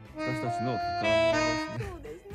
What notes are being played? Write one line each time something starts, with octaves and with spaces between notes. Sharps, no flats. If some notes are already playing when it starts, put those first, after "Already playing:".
D#4
F4
E4
D#4